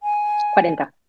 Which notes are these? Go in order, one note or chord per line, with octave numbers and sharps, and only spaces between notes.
G#5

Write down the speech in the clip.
40